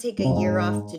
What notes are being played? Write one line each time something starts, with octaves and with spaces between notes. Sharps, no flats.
G2
C3
F2
G#2